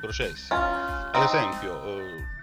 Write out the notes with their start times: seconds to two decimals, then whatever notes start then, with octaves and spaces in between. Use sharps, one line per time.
0.51 C#4 F4
1.15 C4 D#4